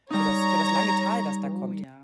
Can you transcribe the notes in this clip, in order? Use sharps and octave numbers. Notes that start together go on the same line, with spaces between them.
G3 D#4 C#5 A#5